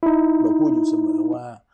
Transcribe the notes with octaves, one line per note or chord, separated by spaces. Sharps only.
D#4 E4